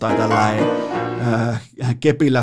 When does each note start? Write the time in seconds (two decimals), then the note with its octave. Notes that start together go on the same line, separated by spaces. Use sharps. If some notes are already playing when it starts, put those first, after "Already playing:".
0.09 C4 D#4 E4 G#4 A#4
0.30 A#1 F5 C6 C#6 F#6
0.58 F3 A#3 D4 D#4 B4
0.91 A#1 F3 F#4